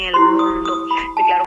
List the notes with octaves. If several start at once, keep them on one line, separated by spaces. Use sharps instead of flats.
E4 G4 C5 C6
D#6
D#6
B5
A5